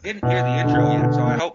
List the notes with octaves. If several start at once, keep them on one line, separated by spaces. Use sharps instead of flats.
B2
D3
B2
B2
A#3